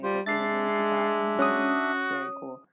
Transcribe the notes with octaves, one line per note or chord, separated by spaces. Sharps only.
G3 F4 C5
G#3 D4 E5 A6 C7
C#4 F#4 D#6